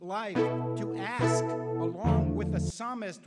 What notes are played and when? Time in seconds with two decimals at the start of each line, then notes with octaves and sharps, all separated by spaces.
0.35 B2 B3 E4 A4
1.19 B2 B3 E4 A4
2.04 E2 D3 F3 A3